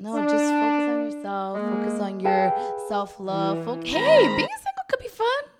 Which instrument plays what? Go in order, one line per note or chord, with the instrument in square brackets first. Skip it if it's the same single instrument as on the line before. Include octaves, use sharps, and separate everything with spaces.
[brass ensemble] D4
[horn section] G#3 [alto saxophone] A#3
[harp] G#4 A4 B4 F5 G5 A5
[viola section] E3
D#3 G#3 C4 C5 A#5 B5